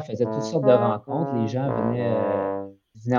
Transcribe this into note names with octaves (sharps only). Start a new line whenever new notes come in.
A2
G#3
C#3
A#1
G2